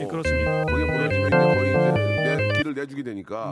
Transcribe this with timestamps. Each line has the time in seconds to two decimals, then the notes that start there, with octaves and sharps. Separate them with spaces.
0.25 D#2 C5
0.46 D#3
0.68 D#2 B4
0.89 D#3
1.10 G2 C5
1.32 D3 F3 C5
1.53 G2
1.74 D3 F3
1.95 G#2 D5
2.18 D#3
2.38 G#2 C5
2.50 D5